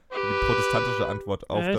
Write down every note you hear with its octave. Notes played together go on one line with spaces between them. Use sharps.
G4 B4